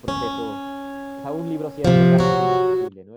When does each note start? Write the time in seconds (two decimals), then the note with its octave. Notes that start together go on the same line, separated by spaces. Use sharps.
0.08 C#4
1.84 C3 F3
2.18 F#3 F#4